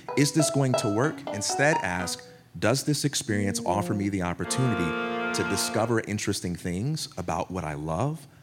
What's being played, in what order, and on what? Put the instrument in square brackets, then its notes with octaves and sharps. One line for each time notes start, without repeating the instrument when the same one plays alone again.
[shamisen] B4
E5
E5
C#4
D4
F#4
A#5
B3
[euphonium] A#3
F3
[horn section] F3 A3 A#3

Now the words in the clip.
Is this going to work? Instead, ask, does this experience offer me the opportunity to discover interesting things about what I love,